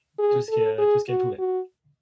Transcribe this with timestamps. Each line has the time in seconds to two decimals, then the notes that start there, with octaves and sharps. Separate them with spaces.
0.18 G#4
0.49 A4
0.78 G#4
1.09 F#4
1.39 F#4